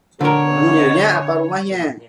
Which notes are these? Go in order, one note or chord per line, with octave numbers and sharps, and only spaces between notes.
D3 A#4 C#5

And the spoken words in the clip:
Gurunya apa rumahnya?